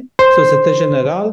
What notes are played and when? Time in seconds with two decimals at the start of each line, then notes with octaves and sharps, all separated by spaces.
0.19 C5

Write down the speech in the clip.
Societe General.